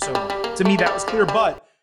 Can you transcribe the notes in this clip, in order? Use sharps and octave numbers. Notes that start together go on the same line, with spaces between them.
G3
G3
G3
A#3
A3
A3
G3
F3
G3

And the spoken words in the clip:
So to me, that was clear. But